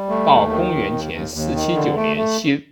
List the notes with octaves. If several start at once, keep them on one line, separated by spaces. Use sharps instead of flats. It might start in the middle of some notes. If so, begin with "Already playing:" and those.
Already playing: G3
A3
D#2
D#3
D#2
D#2
D#2
D#2
D#3
D3
A3
A3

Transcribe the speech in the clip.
到公元前四七九年希